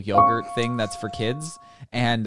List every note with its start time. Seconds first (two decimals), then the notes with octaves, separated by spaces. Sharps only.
0.14 F5 C#6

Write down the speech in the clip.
yogurt thing that's for kids and